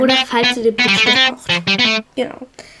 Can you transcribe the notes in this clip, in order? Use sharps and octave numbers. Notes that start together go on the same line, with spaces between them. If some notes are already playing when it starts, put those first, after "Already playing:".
C4
B3
B3
G3
A3
B3
C4
F3
G3
B3
A3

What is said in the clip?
Oder falls ihr den Punsch doch kocht. Genau.